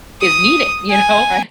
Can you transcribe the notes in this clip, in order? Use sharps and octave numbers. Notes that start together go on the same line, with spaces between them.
D#6
G#5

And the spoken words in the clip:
is needing you know right.